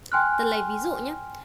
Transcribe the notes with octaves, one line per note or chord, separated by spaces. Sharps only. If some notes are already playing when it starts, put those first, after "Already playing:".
G5 G#5 C6 F6 F#6